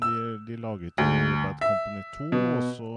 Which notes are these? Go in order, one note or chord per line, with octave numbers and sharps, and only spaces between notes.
E6
D2
E5
B2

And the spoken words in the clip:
De, de laget jo Bad Company 2, og så